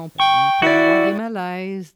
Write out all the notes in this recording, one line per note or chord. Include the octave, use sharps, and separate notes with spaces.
G5 C#6
E4 F#4 D5